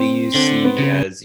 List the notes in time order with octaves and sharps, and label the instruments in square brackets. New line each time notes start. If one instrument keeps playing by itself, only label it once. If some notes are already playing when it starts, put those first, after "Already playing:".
Already playing: [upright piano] C4
[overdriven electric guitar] D3 [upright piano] C4
[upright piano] B3
[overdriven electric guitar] C#3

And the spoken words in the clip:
do you see as